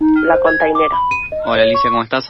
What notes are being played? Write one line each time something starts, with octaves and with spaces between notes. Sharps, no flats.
D#4
F6
C5
G#6
G#5
D6
B5
D#7
D#5
C#5
C#6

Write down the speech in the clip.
la containera. Hola Alicia, ¿cómo estás?